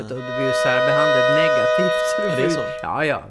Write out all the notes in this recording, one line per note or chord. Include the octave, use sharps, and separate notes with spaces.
B4 D#5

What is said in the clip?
Utan du blir ju särbehandlad negativt. Så du Ja, det är så. Ja, ja.